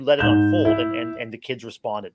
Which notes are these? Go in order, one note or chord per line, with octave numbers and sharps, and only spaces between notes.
G#2 G6 E7
E4